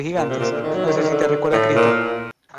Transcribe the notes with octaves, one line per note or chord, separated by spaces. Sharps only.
A#2
C3
A#2
D3
D#3
F#3
D#3
D3
D#3
D3
A2
A#2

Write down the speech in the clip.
gigantes. No sé si te recuerdas, Cristo. Ah,